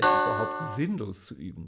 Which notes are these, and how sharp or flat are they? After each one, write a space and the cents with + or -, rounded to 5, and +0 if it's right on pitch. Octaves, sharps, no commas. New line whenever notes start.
D4 +20 F#4 +0 C#5 -30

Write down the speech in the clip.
es überhaupt sinnlos zu üben.